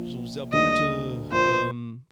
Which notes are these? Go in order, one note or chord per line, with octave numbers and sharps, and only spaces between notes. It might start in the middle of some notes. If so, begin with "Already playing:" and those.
Already playing: A#1 A#2 F3 A#3
D2 D3 G3 A#3 D#5
A#1 A#2 F3 A#3 C5